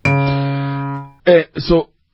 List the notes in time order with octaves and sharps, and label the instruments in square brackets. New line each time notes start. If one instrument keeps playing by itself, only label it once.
[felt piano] C#3 D7